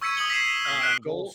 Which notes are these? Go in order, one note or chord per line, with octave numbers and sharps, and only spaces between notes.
C#6 E6 G#6 B6 C#7 D#7
D#6 G#6 F#7 G7
B6 C7 E7
F6 B6
F6 F#6 B6 D7 E7